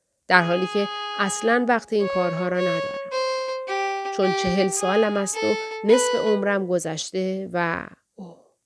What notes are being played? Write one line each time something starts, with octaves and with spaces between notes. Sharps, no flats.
G#4
C#5
C#5
C5
G4
G4
G#4
A4
B4